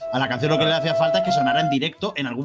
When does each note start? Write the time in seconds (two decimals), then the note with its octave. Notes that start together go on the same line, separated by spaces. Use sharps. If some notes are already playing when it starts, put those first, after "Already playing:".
Already playing: E5
0.45 E5
0.86 E5
1.26 F5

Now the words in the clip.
A la canción lo que le hacía falta es que sonara en directo en algún